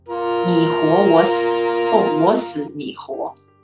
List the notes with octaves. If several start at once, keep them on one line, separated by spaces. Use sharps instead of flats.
F4 A#4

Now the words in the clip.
你活我死，或我死你活。